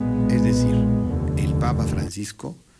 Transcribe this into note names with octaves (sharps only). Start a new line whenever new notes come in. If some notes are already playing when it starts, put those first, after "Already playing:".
Already playing: B1 A#2 G#3 B3
F1 D#2 D3